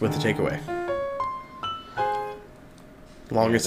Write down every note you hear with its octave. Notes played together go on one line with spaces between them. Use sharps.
D3 D#3 G#4
F4
C#5
C6
E6 F#7
G#4 C5 G#5 F#6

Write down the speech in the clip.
with a takeaway. Longest